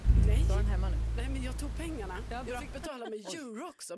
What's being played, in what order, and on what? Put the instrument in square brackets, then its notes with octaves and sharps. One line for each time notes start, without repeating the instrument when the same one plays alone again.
[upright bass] A1 E2